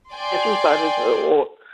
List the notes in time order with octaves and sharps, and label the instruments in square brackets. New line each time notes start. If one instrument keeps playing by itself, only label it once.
[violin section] D5 G5 G#5 C6